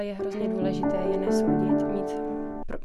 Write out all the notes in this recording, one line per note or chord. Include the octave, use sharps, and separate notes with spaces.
G4
A3
D3
D4
G4
A3
D3
D4